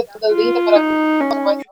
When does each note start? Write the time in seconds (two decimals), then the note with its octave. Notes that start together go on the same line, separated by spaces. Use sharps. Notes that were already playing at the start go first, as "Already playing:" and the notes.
0.31 F4
0.76 D#4
1.21 C#4